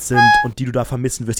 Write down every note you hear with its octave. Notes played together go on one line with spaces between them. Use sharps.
G#5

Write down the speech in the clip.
sind und die du da vermissen wirst.